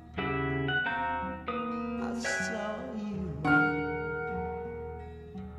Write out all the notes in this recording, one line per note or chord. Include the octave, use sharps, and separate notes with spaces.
C#3 E4 G4 F#5 E6
F#5
C4 F#4 F5 A#5 G6
A#3 B4 D#6
C#5 E5 G5 G#5 F#6
D4 A#4 F#5 F6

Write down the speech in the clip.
I saw you.